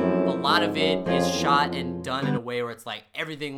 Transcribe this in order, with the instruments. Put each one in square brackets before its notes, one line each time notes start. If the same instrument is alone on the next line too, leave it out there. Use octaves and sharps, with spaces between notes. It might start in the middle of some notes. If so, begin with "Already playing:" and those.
Already playing: [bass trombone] F#2 [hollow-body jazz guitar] F3 A3 C4 E4
[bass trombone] G#2
F#2
[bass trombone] F2 [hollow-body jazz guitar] F3 G#3 C#4 F4
[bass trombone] E2
F2
[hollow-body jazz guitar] D3 G3 B3